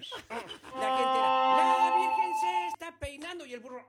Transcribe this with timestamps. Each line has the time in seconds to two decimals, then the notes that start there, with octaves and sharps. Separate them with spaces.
0.75 C4
1.20 A5